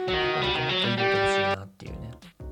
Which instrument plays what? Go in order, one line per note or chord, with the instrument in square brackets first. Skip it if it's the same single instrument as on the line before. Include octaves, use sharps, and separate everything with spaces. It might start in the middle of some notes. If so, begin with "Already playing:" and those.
Already playing: [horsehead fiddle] F#4
[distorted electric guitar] F#3
D#3
G3
D#3
F#3
G3
[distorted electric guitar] G3 [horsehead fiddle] G4